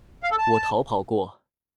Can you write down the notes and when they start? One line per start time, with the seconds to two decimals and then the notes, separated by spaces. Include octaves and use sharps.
0.23 F5
0.31 A4
0.38 A5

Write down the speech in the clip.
我逃跑过，